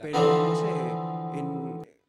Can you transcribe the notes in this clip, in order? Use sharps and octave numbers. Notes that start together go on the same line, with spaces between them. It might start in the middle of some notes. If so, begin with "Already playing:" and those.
D3 E3 F3 B3 C4 D4